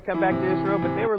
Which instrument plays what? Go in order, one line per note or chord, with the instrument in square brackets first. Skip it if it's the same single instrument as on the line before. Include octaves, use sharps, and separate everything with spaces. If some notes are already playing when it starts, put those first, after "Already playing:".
[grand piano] E3 E4
C3
E3
E3
C3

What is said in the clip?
come back to Israel, but they were